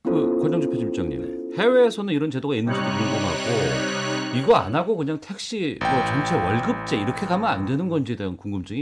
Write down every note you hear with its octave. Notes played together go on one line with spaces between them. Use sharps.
B3 C#4 E4 F4 A4 C5
C3 G3 D#4 C#5 F#6
A1 G5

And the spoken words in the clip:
그 권정주 편집장님 해외에서는 이런 제도가 있는지도 궁금하고 이거 안 하고 그냥 택시 뭐 전체 월급제 이렇게 가면 안 되는 건지에 대한 궁금증이